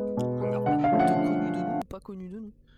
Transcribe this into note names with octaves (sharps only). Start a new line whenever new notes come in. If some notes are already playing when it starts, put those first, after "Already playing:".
Already playing: G#3 B3
B2
G#3 B3
D3 F#5
F5
F3 A3 C#4
F#5
D3